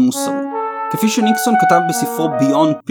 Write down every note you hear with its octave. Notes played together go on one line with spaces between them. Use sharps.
C#4
A4
F#5
F#5
A#3
D#5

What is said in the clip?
מוסרי. כפי שניקסון כתב בספרו Beyond